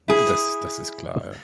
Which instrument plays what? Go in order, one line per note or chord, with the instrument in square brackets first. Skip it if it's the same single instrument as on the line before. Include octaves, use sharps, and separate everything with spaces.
[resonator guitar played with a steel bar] E4 G#4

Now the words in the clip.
Das, das ist klar, ja.